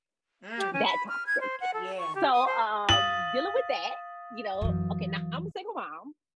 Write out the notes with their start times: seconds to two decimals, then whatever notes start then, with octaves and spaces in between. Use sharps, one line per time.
0.58 G4
0.74 C#4
0.87 B5
1.08 F6
1.27 G#6
1.41 C5
1.60 F#5
1.74 A4
1.98 C#6
2.15 G4
2.32 D#6
2.46 C5
2.89 F5 D#6 A6 F#7
4.61 F#2 E3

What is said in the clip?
Mm. That toxic. Yeah. So um dealing with that, you know, okay, now I'm a single mom.